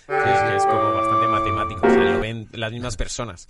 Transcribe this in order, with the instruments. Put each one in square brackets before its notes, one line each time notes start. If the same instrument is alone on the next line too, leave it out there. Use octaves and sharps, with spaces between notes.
[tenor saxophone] D3 [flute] G4
[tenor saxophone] A2 [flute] D6
[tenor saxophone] F3 [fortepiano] A#3 F#4 G4